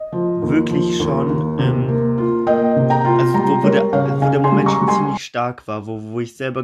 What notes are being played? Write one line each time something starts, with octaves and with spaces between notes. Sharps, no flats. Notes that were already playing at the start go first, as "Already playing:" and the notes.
Already playing: D#5
F3
D#2
F3
D#2
D#2
C3
A#3
F4
A#3 D#5 G5
C3
G5 A#5
F4
G3 G5 A#5
G3 A#4 C#5
C#3 C#5 F5
C#3 F5 G#5
G#5 C6
G3
A#5 C#6
G3
G#5 C6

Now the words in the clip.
wirklich schon, ähm, also wo, wo der, wo der Moment schon ziemlich stark war, wo, wo ich selber